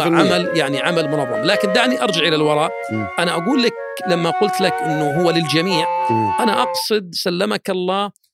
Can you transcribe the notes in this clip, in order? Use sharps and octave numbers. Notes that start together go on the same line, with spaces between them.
A4 D#5
C5 C#5
C#4 D#5
C#4
A4
C5
C#4
C#4
A#4 F5
C#5
F#4
F#4
A#4
C#5
F#4 F#5
F5
F#4 F#5
A#4
C#5
F#4
F#4
C5 A5
F#4
F#4
C5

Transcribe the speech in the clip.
عمل يعني عمل منظم لكن دعني أرجع إلى الوراء مم. أنا أقول لك لما قلت لك أنه هو للجميع مم. أنا أقصد سلمك الله